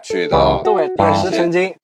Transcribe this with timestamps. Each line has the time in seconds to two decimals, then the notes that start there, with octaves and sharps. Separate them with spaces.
0.10 A4
0.31 C#2 C#3 E3 G4
0.65 F#4
0.99 G2 E3 E4
1.33 E4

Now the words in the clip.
取得对，点石成金。